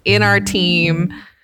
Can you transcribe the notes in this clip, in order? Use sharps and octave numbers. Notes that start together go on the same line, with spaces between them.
A2
D4
G3
D4
A#3
D#3
D4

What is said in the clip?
in our team,